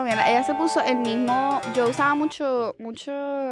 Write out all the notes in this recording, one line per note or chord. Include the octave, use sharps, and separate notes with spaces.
G3 A3
G#3
G3
F#3
F3
E3
D#3
D3